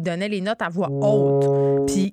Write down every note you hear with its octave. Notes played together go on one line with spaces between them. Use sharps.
C#3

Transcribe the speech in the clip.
donnaient les notes à voix haute, puis